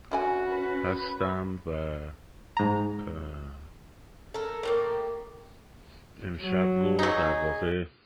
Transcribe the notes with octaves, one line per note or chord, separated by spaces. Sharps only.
D3 C#4 E4 F#4 G#5
B4
G#2 A#5
A4 A#4
A2 A#3 F4 G4 A#4
F#3
F#3 D#4 G#4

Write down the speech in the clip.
هستم و امشب رو در واقع